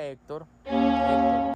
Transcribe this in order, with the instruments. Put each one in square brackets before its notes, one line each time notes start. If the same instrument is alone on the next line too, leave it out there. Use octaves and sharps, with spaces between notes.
[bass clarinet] D#2 [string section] C#4